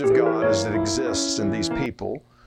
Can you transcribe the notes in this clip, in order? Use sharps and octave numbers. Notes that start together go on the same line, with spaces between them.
G4
E3 G#4
A#4
A#3 C#5
E4
C#4
E3
A#3